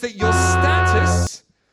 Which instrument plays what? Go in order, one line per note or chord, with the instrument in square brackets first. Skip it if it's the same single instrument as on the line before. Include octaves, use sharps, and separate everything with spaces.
[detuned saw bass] F2 [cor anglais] F#4